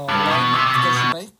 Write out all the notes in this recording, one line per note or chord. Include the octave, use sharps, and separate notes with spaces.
G2
B2
C3
C3
B2
B2